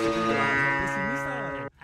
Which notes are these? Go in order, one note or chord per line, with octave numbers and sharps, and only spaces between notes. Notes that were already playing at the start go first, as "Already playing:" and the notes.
Already playing: A2
C#3